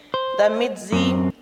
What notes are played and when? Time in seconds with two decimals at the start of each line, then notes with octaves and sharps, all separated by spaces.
0.14 C5
0.92 F#2 C4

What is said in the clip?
damit sie